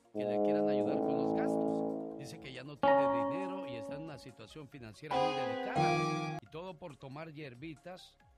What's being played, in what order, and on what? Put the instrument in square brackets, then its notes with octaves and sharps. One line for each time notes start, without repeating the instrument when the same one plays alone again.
[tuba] G#2
A1
[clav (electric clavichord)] C#4 A#5
[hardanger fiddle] C4 G#4 [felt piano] F#5 G5 [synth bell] B5
[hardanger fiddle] B4
[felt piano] D#3 F3 [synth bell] F5 G5 [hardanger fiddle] G#5 D6